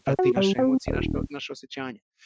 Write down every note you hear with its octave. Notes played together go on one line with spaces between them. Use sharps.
C#3
F#4
G3
C4
D#1